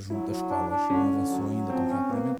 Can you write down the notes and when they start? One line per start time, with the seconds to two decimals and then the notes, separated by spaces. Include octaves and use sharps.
0.10 F#3 E4
0.30 F#3
0.50 D4
0.69 D4
0.90 D3 C#4
1.09 D3
1.30 F#3
1.49 F#3
1.70 F3 C4
1.89 C#4
2.10 A#3 B3